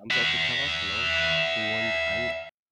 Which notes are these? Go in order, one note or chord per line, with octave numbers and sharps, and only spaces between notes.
E5 F#5